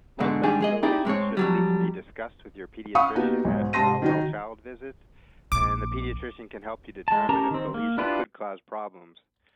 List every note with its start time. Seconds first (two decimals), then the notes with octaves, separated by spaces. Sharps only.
0.20 G#2 B2 D3 G#3
0.43 G#2 D#3 G3 D4 G4 G#4
0.61 G#3 G#4 D#5
0.83 C4 D#4 E4 G4 G#4 D5
1.05 A2 G#3 C4 C#5
1.37 F2 F#3 G3
2.95 F5 F#5 B5 C#6 D#6
3.15 A#3 B3 D#4 F#4 G4
3.45 B1 G#2
3.73 G#2 C3 A5 C6 A#6 D#7
4.02 D#3 F#3 D#4
5.52 A#1 D6
7.08 G#3 A5
7.29 C#4 G4 A#4 A5 A#5
7.51 D#3 C4
7.74 A#3
7.98 D4 E4 F4 G4 B4